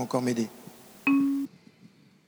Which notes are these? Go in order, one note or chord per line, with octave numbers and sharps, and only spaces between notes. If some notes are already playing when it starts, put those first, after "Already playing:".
C#4